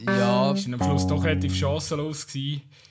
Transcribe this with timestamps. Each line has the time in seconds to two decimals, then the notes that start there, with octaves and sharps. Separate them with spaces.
0.07 G3
0.81 F#2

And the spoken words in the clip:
Ja. Ist dann am Schluss doch relativ chancenlos gewesen.